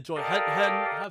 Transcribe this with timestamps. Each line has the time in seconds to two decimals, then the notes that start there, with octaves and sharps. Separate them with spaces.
0.16 G4 A4 A#4 D5 D#5 F5